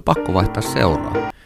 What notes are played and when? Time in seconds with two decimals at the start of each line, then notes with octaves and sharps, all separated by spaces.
0.16 D4 A#4
0.41 A2
0.65 C3
0.90 D4
1.14 A2 A#4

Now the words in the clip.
pakko vaihtaa seuraa.